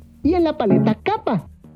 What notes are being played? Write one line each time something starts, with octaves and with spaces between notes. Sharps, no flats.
D#2
C#3 F#3 A3 C#4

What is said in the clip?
y en la paleta capa,